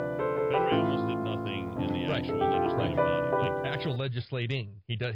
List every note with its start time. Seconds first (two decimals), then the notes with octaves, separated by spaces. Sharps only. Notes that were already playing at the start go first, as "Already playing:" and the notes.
Already playing: D2 C3 F3 B4 D5
0.19 A4 C5
0.36 A4 C5
0.54 G4 B4
0.71 A1 A2 E3 F4
1.76 F1 F2 D3 F3
2.29 A4
2.41 G4
2.54 F4
2.65 E4 G4
2.80 D2 C3 E3
2.97 B4 D5
3.32 G4 B4